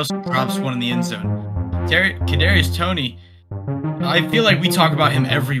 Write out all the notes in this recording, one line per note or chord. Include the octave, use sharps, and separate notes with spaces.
G3
F3
G3
G3
F3
G#2
F2
F2
F2
G2
C#3
D#3
F3
D#3
D#3
C#3
F3
D#3
C#3
A#2
C3
A#2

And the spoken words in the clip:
Kelce drops one in the end zone. Kadarius Toney, I feel like we talk about him every